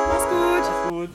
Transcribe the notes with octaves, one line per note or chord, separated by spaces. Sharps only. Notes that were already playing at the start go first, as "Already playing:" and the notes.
Already playing: C#4 E4 G#4
A#4 C#5
A#4
B4
A#4
B4